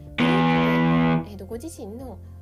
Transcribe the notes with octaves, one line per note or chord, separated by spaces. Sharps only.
E3 B3